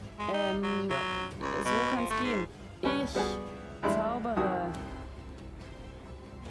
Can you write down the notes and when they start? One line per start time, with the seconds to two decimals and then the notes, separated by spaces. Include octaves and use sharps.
0.19 G#3
0.33 D#4
0.63 F#3
0.90 F#3
1.41 C#2
1.65 B2
1.97 F3
2.10 A3
2.24 G#2
2.83 D#2 G3 C#4 B4 C#5
3.15 G3 B3 F#4 G#4
3.83 E2 G3 G#3 D4 E4 B5
4.36 C2 F2 D#3 F#3 F#4 D#6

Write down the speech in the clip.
Ähm, Ja. So kann es gehen. Ich zaubere